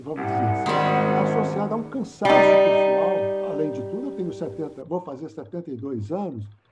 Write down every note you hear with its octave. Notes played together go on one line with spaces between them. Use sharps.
C2 F#5
G#1 C#2 D#3 G3 C6
G3 D#4